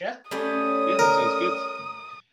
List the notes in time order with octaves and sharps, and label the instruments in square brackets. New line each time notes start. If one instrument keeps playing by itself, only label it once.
[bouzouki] G3 A3 C#4 [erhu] D#6
[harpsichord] A#4